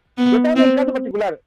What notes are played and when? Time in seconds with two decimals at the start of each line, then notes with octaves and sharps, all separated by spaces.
0.18 B3
0.56 C4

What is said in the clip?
Yo te hablo en caso particular.